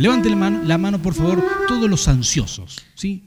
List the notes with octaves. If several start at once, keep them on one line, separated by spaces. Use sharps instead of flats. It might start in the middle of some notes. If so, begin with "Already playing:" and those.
E4
E4
E4
F4
F#4
G4
G4